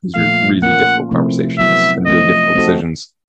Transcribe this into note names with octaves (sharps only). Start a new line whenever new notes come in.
A#2 F3 A3 F5
A#3 C#4 F4 F#5
C3 F3 A3 C4 E4
F#3 B3 E4 E5
F3 A3 C4 D#5
A3 C4 D#4 F#4 A4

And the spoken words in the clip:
These are really difficult conversations and really difficult decisions,